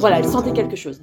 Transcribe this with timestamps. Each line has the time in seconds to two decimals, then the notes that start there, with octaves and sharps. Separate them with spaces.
0.09 C3 E3 B3
0.28 D2
0.47 C3 E3 B3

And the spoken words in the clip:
Voilà, en elle sentait quelque chose.